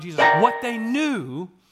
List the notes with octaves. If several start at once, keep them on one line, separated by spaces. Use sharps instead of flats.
A#4 D5 E5 G5 G#5 A#5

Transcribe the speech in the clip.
Jesus. What they knew